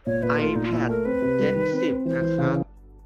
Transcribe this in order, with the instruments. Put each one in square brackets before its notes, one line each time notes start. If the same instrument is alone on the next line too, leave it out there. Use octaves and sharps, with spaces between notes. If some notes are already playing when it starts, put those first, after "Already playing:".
[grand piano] A#2 [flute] C#5
[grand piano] A#2 [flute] B4
[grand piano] A3 [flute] F4
[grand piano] A#2 [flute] D#4
[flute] F4
[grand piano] A#2 [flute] E4
[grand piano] A3 [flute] A#4
[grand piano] C4 [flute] B4
[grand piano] C3
G3
D#3
C4
C4
[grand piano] E3 [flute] C5
[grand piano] E3
C#3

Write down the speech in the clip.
iPad Gen 10 นะครับ